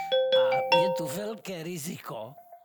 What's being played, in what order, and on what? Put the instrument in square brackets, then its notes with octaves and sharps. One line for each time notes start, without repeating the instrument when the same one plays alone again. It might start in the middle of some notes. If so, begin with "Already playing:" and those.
Already playing: [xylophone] G5
C5
C5
G5
C5 A#5